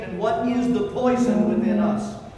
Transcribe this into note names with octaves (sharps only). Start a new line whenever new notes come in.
B3
B3
A#3
G#3
A#3
G#3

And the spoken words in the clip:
And what is the poison within us?